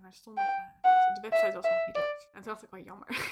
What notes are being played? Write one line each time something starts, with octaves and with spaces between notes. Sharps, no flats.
G5
F#5
E5
E5
D5